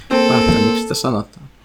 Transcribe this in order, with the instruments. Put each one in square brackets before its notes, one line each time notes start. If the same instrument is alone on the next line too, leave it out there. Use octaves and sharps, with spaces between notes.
[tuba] A#3 [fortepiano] C4 [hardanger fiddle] A4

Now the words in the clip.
päättää, miksi sitä sanotaan.